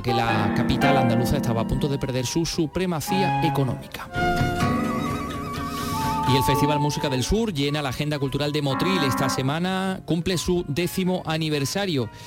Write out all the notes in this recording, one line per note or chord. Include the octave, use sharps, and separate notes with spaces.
G4
A#2 E3 G3 G#5
C4 F5 G5
C#3 G#5
D2
A5
C4 C#4 A4
G3 C4 C#4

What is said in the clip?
que la capital andaluza estaba a punto de perder su supremacía económica. Y el Festival Música del Sur llena la agenda cultural de Motril. Esta semana cumple su décimo aniversario